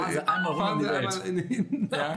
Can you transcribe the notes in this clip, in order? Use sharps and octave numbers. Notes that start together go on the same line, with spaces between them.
D#6
F#6
A5
C6